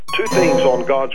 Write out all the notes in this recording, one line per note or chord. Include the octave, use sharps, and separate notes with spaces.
C#6
B5
F2 C#3 E3 C6